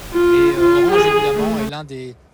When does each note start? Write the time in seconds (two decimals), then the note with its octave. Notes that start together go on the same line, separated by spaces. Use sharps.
0.12 F4
0.58 F4
0.92 G#4
1.35 A3